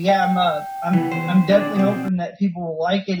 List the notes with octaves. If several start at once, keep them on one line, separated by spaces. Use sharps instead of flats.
G5
E3 B3
C5
D4 G#4 D5
B2 C4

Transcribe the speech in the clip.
Yeah, I'm, uh, I'm, I'm definitely hoping that people will like it.